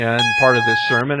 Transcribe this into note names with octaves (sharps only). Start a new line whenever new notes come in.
G#5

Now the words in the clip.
uh, and part of this sermon,